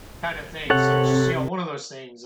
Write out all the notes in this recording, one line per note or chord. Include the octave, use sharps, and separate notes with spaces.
C3 A4 C#5 F#5